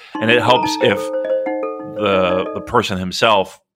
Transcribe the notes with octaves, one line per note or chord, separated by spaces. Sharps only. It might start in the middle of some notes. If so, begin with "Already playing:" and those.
D#4 C6
D#4
A4 A5
A#5
D#4 A5
C5 G5
A4
C5
D#5
C5
D#4 F#5
A4
D#4
C5
D#4 D#5
D#4 D5
A4 D#5